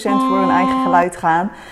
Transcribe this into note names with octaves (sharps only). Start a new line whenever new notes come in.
C4